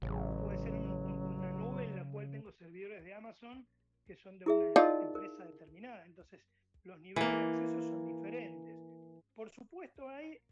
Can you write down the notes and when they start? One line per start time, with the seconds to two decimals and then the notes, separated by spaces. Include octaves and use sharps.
0.02 A1 C#3 F#3
4.46 E4 G#4 E5
4.76 D#4 F4 A#4 D5 A5
5.15 A#4
7.16 E3 A#3